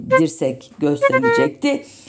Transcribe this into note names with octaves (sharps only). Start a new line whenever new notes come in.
C5
C#5
C5
A#4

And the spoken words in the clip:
dirsek gösterilecekti.